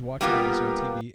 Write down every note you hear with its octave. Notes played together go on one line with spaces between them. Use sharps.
G3 A#3 B3 F4 G4